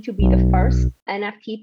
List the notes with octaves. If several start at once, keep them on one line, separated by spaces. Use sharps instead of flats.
B1